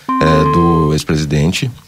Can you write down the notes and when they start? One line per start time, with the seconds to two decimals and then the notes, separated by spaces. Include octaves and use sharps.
0.09 C4 C6
0.27 C6
0.33 A4
0.46 C6
0.58 A4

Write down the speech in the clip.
é, do ex-presidente,